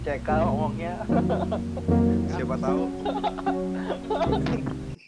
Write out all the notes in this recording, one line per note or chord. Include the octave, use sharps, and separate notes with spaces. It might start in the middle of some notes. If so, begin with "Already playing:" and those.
Already playing: C2 A#2
C2 A#2 G#3
F2 D#3 F#3 A#3
F2 D#3 F#3 A#3
F#3 C#4 F#4
F#3 C#4 F#4
C#2 C3 D#3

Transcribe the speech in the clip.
CK ngomongnya. siapa tahu.